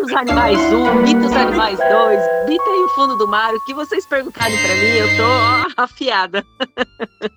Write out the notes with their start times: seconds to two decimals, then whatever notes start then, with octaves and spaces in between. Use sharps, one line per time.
0.27 D2 C#4 D4 F5 E6 C7
0.54 E4 F#5 C6
0.85 G3 A#3 B4 F#5 B5
1.31 A#1 B3 D#4 F#4 G5 F6
1.79 B4 C5 E5 G5 G#6
2.59 C#6
4.41 G2 D#4 C5 C7